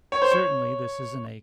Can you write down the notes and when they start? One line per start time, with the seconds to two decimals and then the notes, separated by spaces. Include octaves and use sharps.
0.12 C#5
0.22 C5
0.31 C#5